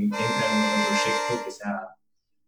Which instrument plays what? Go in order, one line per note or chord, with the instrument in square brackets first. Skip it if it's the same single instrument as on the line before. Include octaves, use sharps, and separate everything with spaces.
[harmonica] D4 A#4 C5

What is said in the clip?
entre algún otro proyecto que, sea,